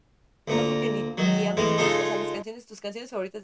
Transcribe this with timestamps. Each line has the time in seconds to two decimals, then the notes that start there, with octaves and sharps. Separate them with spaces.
0.48 D2 A#2 A#5
1.18 D#3 F#3
1.57 A2 E3 G#3
1.78 C#3 G#3 D#4 F4 G#4 A4